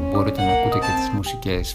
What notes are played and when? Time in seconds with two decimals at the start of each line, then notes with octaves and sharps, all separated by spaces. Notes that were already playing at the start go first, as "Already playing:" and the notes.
Already playing: C#4
0.37 A#3 F#5
0.82 C4 A5